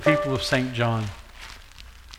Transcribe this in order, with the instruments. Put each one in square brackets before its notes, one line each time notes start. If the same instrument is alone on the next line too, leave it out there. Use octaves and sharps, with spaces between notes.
[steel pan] D5